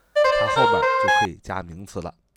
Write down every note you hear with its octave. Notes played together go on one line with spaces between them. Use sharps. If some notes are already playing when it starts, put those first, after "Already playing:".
D5
C5
D5
C5
A#4
C5
G#5